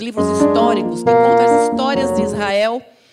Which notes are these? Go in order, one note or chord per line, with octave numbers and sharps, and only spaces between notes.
F#2 G#3
D4
A#3
F3
B2 A#3
F4
D4
A#3
F1 F#3
G#3